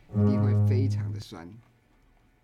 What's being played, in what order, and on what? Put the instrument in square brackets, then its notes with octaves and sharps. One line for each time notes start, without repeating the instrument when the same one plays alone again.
[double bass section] G#2